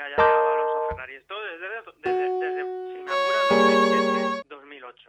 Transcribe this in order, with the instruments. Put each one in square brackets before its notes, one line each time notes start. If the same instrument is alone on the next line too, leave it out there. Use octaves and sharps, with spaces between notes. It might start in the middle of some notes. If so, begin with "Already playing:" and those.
[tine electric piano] A#4 D#5 A5 C6 D6 G6
[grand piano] F#4
[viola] C#5
[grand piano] G3 A#3 G#4